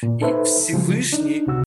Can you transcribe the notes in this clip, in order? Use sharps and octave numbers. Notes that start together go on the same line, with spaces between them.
A#2
D#4 A4 B4 C5 E5
C#3 F3 F#3 G#3
D4 D#4
C#2 C3 F#4 E6